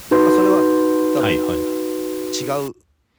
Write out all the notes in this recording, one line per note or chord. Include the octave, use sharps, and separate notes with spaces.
D#4 F#4 B4 C6 G6